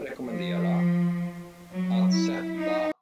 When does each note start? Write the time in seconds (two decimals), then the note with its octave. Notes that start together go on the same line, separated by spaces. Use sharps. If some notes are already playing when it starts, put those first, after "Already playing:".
0.24 F3
1.72 F#3
2.10 E4
2.57 D#4